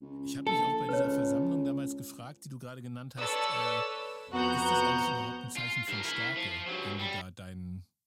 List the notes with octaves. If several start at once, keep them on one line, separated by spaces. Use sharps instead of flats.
C#2
A#1 A4
C#2 B4 C#5
A4 B4 C#5 D5 E6
F2 B3 F#4 F#5 A#5 G6
F4
G2 A#4
E4 A#4
F3
G2 F#3
G3